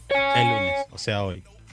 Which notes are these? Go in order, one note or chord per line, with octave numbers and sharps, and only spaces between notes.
C#5 G#5